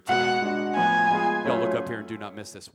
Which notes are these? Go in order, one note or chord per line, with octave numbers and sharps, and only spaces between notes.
B2 G#3 B3 F#4 F#5
G#3 D4 F#4
A2 F3 B3 F4 G#5
G#3 B3 F4 G#4
F#3 A3 C#4 F4